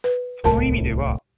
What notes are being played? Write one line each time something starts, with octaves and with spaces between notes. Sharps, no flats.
B4
D1 C2 A2 A#4 A5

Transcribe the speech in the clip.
その意味では